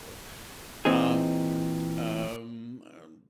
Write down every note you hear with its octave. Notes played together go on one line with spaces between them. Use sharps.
A#2 E3 C4 D#4 G#4